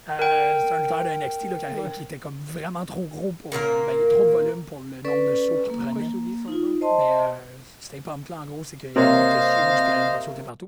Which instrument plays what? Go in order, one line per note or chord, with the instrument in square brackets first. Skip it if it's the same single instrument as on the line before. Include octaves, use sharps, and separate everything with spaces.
[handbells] A#4 G5
[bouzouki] A#2 A#3 F#4 A#4
[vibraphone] C#4 A4 B4 D5 C#6
A#3
D#4 F4
C5 D#5 A5 C6
[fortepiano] C3 A#3 C#5 [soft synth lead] C4 [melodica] C5 D#5 [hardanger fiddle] F5